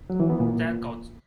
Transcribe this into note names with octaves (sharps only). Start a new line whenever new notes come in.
F#3
E3
B3
A#2